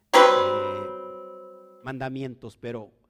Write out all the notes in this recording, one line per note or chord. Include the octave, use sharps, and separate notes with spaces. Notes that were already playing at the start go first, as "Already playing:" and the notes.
F#3 G3 C4 B4